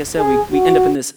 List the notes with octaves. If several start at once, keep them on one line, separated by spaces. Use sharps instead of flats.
G#4
F#4